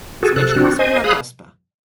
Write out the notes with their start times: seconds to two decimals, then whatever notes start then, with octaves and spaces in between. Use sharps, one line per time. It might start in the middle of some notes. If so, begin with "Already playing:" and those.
0.23 F#4 G#4 A4
0.36 C3 A4 F#6
0.56 C4 D4 F#4
0.79 C5 D#5 G#5
1.04 G#4 F5 B5 D#6 F#6